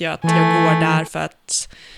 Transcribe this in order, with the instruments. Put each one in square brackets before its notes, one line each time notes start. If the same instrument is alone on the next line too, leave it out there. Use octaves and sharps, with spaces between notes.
[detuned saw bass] E3 [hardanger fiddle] A3 G#5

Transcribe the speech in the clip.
ju att jag går där för att